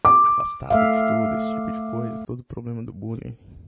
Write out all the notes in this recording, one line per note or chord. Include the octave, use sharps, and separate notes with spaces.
D6
A3 E5 F5